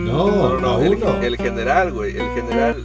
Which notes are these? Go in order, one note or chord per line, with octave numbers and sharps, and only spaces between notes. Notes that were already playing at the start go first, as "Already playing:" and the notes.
Already playing: F3
F#3
F#3
G3
G3
B3
A#3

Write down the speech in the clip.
No, no, no, el, uno. el general, güey, el general.